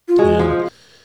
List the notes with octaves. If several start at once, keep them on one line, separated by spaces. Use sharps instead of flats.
F4
G#3 F#4
F3